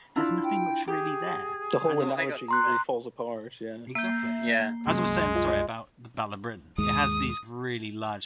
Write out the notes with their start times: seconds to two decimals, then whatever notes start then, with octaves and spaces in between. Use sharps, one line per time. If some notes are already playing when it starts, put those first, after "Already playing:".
0.16 D4 E4 F4
0.43 G5
0.88 G4 G#4
2.48 A#5 C6 F#6
3.95 A#3 E5 G6 C7
4.87 C2 F#2 G#3 C6
5.35 F4 D#5
6.78 D#2 G#2 G#3 D#6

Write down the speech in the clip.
there's nothing much really there the whole I know what I got analogy usually say. falls apart. Yeah. exactly Yeah. as I was saying sorry about the Battle of Britain it has these really large